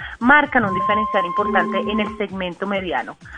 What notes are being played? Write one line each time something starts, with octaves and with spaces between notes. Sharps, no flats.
A#2 D#3 G3 C6
D5
A3 G4 G#4